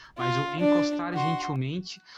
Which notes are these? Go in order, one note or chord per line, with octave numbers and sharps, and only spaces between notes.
F4
D4 D5
F#4 C6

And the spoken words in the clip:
Mas o encostar gentilmente